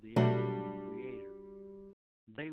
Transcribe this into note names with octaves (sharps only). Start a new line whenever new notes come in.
B2 F#3 G3 A3 D4 F#4